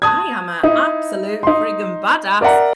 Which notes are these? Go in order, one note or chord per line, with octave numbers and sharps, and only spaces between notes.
A5 D#6 G#6
D#4 E4
D#4 C6
A#4 D5 E5 F#5 A#5